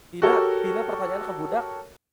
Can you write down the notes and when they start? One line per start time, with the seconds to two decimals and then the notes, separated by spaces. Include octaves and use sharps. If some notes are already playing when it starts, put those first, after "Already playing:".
0.22 F#4 G4 A4 A#4 C#5